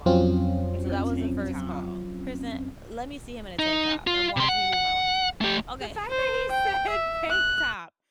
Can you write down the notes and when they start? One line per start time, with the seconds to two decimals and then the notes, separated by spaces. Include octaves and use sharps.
0.06 F2 F#3 C4 C#4 F4
3.59 D#4
4.07 F4
4.37 C3 C6
4.48 F#5
4.73 F#5
5.41 A3 G4
6.10 C5
6.51 G5
6.91 E5
7.30 F#6